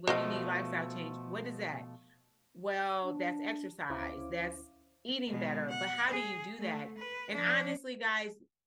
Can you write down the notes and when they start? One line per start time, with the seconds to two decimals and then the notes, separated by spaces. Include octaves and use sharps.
0.07 B2 F3 A3 C5 D#5 F5
3.02 D4
3.90 D2 C#4 E4 C5 F5 D6
5.28 B2 G#3
5.70 F#5
6.10 G#4
6.60 A3
6.98 B4
7.31 F3 D4